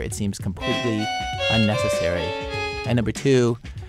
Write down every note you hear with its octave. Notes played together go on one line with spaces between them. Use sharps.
C4 E5
F#5
C#5 F5
C5 D5
C#4 A4
G#4